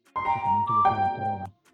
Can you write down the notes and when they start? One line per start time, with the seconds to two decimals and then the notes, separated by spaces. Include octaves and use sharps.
0.16 C6
0.25 G5 A#5
0.45 A#5
0.66 D6
0.85 G5